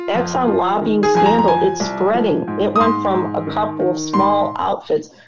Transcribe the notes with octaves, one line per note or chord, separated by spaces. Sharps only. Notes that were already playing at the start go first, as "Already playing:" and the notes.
Already playing: F4
F2
F3
D#3
G#4
F2 G#5
A#5
A#5
F3 G#5
C2
F3
G#2
D#6
G#2 C6
G#2
D#3
D#3
G#2 C6